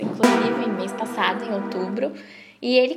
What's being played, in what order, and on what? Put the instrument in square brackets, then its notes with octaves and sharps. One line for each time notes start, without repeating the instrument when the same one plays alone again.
[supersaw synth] A#3 B3 E4 G4 A#4 B4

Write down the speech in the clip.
inclusive, mês passado, em outubro. E ele